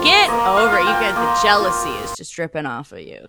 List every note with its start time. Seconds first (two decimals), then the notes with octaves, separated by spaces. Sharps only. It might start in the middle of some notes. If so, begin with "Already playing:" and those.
Already playing: A#3 F4
0.28 A#3 D#5
0.57 F5
0.72 F4
0.87 G5
1.16 A#3 D#5
1.60 F4